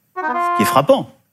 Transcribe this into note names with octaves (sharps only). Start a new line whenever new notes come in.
F#4
D#4
B3
F4